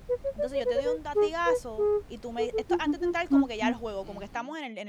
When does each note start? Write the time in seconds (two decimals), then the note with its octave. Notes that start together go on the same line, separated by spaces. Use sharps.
0.09 B4
0.24 C#5
0.38 D5
0.54 C#5
0.65 B4
0.75 C#5
0.84 B4
1.15 G#4
1.46 B4
1.78 G#4
2.38 A4
2.53 A4
2.69 F4
2.85 D4
3.00 F4
3.30 C#4
3.61 B3